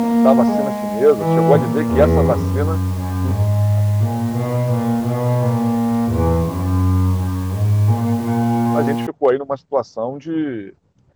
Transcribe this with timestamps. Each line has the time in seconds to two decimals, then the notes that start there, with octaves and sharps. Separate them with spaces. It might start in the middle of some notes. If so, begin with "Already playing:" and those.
Already playing: A#3
0.47 G#3
1.18 E3
1.54 A#2
1.89 E2
2.24 F#2
2.94 F#2
3.30 G#2
4.01 A#2
4.35 B2
4.71 A#2
5.05 B2
5.42 A#2
6.12 E2
6.47 F#2
7.17 F#2
7.52 G#2
7.88 A#2
8.23 A#2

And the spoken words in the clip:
da vacina chinesa, chegou a dizer que essa vacina no Brasil, é... a gente ficou aí numa situação de,